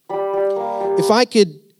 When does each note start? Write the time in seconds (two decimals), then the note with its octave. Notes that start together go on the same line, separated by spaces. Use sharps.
0.09 G3 B5
0.33 G3
0.56 A#3
0.80 G3